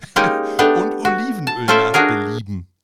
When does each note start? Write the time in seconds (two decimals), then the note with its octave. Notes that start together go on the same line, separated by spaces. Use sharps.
0.16 G#3 A#3 C#4 D#4 G4
0.59 A3 B3 D4 G4
1.05 F#4
1.47 A5
1.68 C#4 F4 A4 C5 D5 E5
1.94 D4 F#4 G#4 A#4